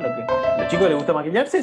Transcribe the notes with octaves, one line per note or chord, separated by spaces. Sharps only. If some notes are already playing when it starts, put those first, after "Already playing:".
Already playing: E5
C5
E5
D5
D5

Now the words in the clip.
lo que, a los chicos les gusta maquillarse,